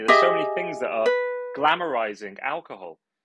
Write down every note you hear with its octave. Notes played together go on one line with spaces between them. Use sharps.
G4 G#4 D#5 E5
B4